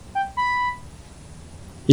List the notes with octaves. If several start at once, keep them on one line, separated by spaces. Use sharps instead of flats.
G5
B5